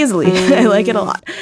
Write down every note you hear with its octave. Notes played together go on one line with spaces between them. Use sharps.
F#3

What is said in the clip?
Easily. I like it a lot.